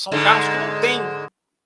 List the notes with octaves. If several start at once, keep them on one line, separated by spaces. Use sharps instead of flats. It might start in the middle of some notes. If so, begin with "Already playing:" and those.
G#2 D3 G#3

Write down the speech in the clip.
São carros que não têm